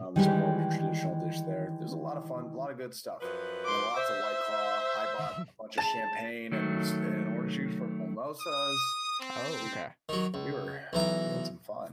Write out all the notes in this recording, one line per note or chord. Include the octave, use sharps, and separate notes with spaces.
D#3 E3 G3 G#3 D#4 G4
F#2 F3 B4
C6 D6
C5 E5
A5
D#3 F#3 A3
D#6
C4
D#3 F#3
C#2
B1 E3 A#5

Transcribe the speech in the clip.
um, some more of a traditional dish there. There's a lot of fun, a lot of good stuff, and then lots of White Claw. I bought a bunch of champagne and and orange juice for mimosas. oh, okay. We were We had some fun.